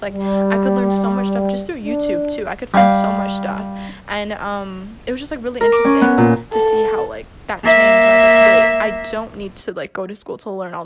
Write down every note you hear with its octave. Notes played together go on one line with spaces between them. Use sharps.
G3
D4
G3 F5
A#4
D6
C#4
B3
A#2
A4
A#3 E5